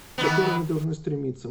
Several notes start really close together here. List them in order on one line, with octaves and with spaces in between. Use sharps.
B3 D#3 E3